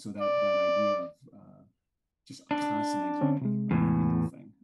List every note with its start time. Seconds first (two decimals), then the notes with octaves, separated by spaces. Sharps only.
0.21 D5
2.51 D4
3.21 D3 C4 C#4
3.42 C3 G#3
3.71 E2 A2